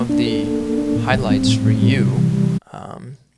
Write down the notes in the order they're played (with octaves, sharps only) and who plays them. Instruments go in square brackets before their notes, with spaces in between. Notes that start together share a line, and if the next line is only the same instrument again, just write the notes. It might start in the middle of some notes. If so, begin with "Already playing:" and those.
Already playing: [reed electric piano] A#3
D4
A4
A#3
A#3
D4
A2
G3
C4
A2
A2
G3
C3
E3
G3